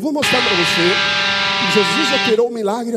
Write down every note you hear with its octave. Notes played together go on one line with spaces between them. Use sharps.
G3 G#4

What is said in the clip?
vou mostrar para você que Jesus operou o milagre